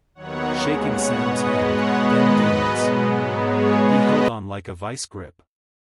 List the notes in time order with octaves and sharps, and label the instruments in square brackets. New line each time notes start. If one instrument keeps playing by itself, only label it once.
[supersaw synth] D#2 D#3 F#3 B3 C#5 F#5
D#2 C#3 G#3
B2 B3 C#5 F#5
G#2 G#3 B3 B4 D#5
B2 G#3 B3 C#5 F#5
G#2 D#3 G#3 B3 B4 D#5
G#2 F#3 B3 B4 D#5
B2 G#3 B3
G#2 F#3 B3
G#2 G#3 B3 G#4 C#5
B2 G#3 B3 B4 D#5